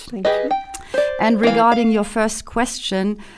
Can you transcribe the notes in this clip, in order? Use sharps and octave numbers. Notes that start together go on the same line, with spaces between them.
G4 G#4 B4 D#5
G5
C5 D5
E3 A#3 F5
F5